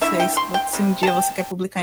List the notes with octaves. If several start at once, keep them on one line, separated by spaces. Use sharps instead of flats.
D3 A3 E4 E5
G5
C6
G5
C3 G3
A5
G5